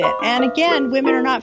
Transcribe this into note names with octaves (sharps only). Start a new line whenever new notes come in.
C5 D#5 F#5 B5 C#6
D4 D6
B4 E5 F5 D#6
F#4 G#4 B4
E4 F#4 A#4 D#5